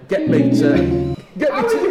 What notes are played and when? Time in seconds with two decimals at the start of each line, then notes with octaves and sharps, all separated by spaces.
0.18 D#4
0.27 B2 F#3 A3 C4 D4
0.39 C#4
0.51 D#4
0.63 F4
0.74 D#2 C#3 F#3 F4
0.91 F4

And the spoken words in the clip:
Get me to. Get How me did to.